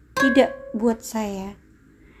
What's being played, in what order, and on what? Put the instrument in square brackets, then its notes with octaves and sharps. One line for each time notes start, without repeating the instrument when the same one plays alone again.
[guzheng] C5 C#5